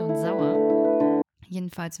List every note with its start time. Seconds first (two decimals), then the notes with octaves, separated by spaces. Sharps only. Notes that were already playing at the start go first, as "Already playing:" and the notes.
Already playing: A3
0.09 E4
0.24 B4
0.39 D3
0.55 A3
0.70 E4
0.84 B4
1.00 D3